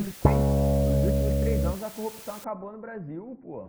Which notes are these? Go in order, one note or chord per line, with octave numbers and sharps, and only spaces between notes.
C#2 C#3